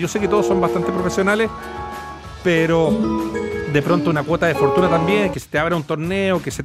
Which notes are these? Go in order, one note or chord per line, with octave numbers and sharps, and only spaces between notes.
A#2 D#3 F3 G#3
A3 C#4 A#4 D#5
F#4 A4 G#5
A4
D2 G#3 A3 B4 D5
E4 B5 D#6
F#2 G#4 A#4 G#6 C#7
D4
C#4 G#4 C#5 G#5
E3 F3 D4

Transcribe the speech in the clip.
Yo sé que todos son bastante profesionales, pero de pronto una cuota de fortuna también, que se te abra un torneo, que se